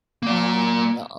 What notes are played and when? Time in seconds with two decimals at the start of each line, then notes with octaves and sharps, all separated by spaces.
0.23 A#3 D5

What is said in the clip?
哦，